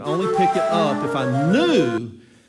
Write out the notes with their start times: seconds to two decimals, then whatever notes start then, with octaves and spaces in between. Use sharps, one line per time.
0.06 F#4
0.21 A4
0.34 G5
0.54 E5
0.71 G#3
0.85 D4
1.01 A#4
1.19 C#5
1.32 F5
1.48 B4
1.65 B4
1.79 F4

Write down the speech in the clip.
only pick it up if I knew